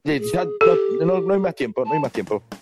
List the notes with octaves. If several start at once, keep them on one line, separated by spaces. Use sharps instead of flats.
G#4
G4 A4
A5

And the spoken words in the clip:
Eh, ya no, no, no hay más tiempo, no hay más tiempo.